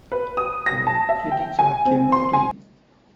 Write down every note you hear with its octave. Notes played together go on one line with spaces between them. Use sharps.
B4
D#6
A#6
A5
E5
G5
G#5
C4
C6
G#5